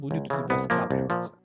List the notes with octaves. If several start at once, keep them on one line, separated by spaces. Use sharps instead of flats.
C#2
C#3 E3
C2 B3
A#2 F3 A#3
C2
A#2 F3